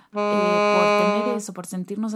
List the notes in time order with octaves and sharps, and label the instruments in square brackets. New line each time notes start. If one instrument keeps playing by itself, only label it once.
[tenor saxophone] G#3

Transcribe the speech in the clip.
eh, por tener eso, por sentirnos